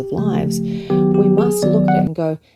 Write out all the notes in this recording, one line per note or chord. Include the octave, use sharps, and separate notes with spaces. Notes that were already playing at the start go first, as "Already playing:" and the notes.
Already playing: G4
C#3 F3 A3
D#3 F#3 B3 G4
G4
G#4
D#3 F#3 B3 D5
F#5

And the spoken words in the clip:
of lives, we must look at it and go,